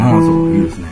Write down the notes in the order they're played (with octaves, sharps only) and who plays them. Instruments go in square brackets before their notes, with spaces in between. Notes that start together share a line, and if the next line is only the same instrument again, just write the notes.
[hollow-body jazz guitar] E3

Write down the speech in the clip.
ああ、そう。いいですね。